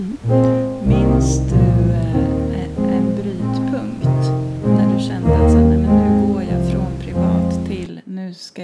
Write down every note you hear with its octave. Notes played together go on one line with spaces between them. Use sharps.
A#2 G#3 C4
C2 C3 D#3
C2 A#2 F3
D#2 D#3 C4
A#2 F3 G#3 C4
A#2 G#3 C4
F2 C3 D#3
A#2 G#3 C4
D#2 D#3 A#3
G#2 G#3 C4
C2 C3 F3
F2 F3 G#3 C4